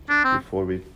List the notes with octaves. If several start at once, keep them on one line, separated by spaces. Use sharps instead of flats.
D4
C4